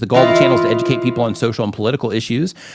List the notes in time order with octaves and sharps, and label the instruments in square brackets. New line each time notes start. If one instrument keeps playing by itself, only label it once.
[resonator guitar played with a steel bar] E3 E4 F4 D#5